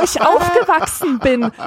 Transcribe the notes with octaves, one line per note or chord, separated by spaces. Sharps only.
A3
D#4
F4
D4
F4